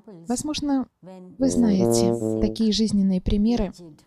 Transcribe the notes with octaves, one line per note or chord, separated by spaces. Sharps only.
F2
A#2
A2